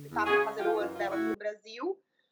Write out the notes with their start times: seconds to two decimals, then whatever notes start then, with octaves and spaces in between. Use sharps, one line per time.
0.09 E2
0.26 C#3 F#4 G#4
0.43 G#3
0.60 E3 F4 G4
0.77 F#2 F4
0.94 C#3 F4
1.11 A3 E4 F#4